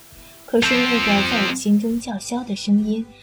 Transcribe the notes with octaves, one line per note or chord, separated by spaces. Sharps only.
F3 C4